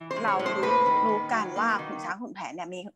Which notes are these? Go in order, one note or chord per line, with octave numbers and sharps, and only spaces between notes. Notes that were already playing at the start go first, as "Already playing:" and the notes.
Already playing: E3
C5
G#3
C#5
A2
C5
A#3 B4
D#3
D#3
F#3
A#3
D#3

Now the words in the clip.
เรารู้รู้กันว่าขุนช้างขุนแผนเนี่ยมี